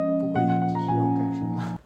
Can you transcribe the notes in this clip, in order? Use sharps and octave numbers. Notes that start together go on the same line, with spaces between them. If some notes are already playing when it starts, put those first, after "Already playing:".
Already playing: F3 G#3 C#4 D#5
A#2 F3 A#3 C#4 F4 F#5
F#5
F#5
A#5
A#2 F3 A#3 C#4 F4 G#5
A#2 F3 A#3 D#4